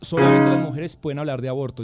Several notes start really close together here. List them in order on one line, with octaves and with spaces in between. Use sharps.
C#3 C#4 G#3 D#4